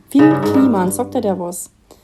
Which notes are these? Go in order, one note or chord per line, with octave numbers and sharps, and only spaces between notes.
C#3
G2
G#2
G2